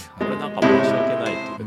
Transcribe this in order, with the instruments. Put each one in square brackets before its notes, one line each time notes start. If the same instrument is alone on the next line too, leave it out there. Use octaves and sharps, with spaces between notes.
[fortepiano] G#3
[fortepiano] A2 C3 G#3 [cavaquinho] E4
[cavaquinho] C5